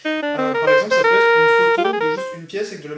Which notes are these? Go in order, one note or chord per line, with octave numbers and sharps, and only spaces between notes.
D#4
D4
C4
A#4
C5
C5
A#4
F4
G4
G#4
A#4
C5